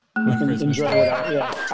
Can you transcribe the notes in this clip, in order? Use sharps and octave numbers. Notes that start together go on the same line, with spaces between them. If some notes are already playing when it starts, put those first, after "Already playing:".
A3
D#5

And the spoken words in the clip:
On Christmas enjoy without, yeah,